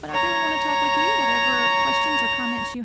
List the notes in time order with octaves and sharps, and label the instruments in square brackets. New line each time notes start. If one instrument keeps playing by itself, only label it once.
[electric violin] C#5 A#5